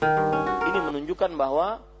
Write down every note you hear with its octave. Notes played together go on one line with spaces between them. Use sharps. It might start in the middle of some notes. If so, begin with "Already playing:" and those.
D#3
G2
C#4
F#4
A#4
C#4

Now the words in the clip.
Ini menunjukkan bahwa